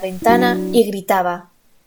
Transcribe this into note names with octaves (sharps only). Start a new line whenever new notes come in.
E4
F#3 D4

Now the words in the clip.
ventana y gritaba